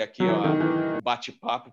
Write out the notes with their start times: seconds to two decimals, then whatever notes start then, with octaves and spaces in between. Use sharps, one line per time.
0.20 F#3
0.28 E3
0.44 D#3
0.60 E3